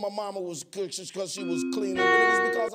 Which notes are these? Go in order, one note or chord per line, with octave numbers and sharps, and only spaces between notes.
C4 F4
F4 F#4 A#4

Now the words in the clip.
my mama was, because she was cleaning, but it was because